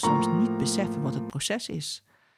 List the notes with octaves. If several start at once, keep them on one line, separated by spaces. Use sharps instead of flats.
A2 F3 A#3 A#5 C#6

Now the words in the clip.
soms niet beseffen wat het proces is.